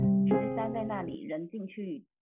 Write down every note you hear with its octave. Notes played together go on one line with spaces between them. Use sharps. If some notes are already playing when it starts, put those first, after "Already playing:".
Already playing: C3 G3
C4 G#4